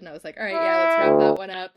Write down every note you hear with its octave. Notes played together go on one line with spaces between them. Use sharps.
E4
D2